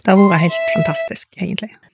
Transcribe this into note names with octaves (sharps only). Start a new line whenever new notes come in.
C6
E5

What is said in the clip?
Det har vært helt fantastisk, egentlig.